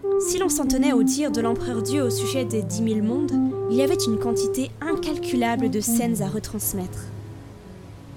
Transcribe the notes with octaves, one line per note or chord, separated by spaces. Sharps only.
G4
F4
D4
C4
D4
G4
F4
G4
G4
G4
G4
F4
G3
F3
G3
F4
C4
G4
G4
F4
C4
A#3
F3
D3